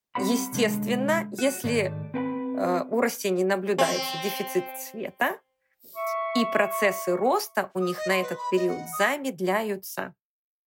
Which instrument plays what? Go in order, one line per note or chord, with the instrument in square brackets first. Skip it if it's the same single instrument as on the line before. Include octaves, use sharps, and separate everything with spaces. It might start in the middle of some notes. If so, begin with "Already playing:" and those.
[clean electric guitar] G3 C4 C5 F#5 B5
B1 D3 G#3
F#4
G#2 D#3 A3 D5
C4 B4 G5 B5
[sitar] C4
[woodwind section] E5 C#6
[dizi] D#6
D#5
C6
B4
B5
D#5
F#5
D#6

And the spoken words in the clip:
естественно, если э, у растений наблюдается дефицит света, и процессы роста у них на этот период замедляются.